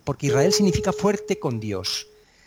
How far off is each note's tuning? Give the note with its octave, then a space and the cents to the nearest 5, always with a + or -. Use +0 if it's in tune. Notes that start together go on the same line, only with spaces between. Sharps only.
G#4 +35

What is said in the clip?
Porque Israel significa fuerte con Dios,